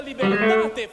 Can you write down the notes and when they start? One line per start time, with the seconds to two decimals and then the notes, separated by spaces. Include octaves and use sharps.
0.22 G3
0.32 G#3
0.42 A3